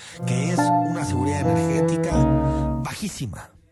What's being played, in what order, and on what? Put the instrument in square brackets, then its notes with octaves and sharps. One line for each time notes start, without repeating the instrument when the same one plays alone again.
[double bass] B2 F3
[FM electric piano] D4 F5 A5
[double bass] F#2
E3
[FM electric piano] C2 A#3 [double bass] C#3 D#4